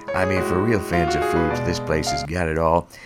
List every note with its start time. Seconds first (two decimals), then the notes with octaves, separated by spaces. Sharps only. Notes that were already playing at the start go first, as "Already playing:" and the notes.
Already playing: A2 G#3 B5
0.08 C#5
0.22 G#4
0.36 A2 G#3 F#4
0.93 F4
1.08 F#4
1.22 G#4
1.36 B4
1.50 B2 G#3 D5
2.07 F5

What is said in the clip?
I mean, for real fans of foods, this place has got it all.